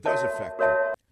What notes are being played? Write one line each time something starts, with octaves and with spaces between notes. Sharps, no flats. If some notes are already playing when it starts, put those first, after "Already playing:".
F#4 A#4 C#5 E5 A5
F#4 A#4 C#5 E5 A5